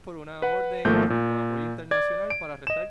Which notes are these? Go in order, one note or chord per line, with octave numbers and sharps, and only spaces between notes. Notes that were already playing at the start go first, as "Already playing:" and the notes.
B4 F#5
G#1 F3 A3 A#3 G6
A#2
D5 G#6
D7
D#5 E7